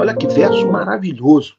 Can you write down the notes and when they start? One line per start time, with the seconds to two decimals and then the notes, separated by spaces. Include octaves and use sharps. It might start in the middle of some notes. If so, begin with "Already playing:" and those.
Already playing: A#2
0.16 A#3 C5
0.38 A4
0.42 G3 A#4
0.68 E3 C5